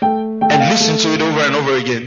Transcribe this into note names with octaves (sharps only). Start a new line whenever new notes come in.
A3 G5
A3 G5
G5
F5
A3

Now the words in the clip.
And listen to it over and over again.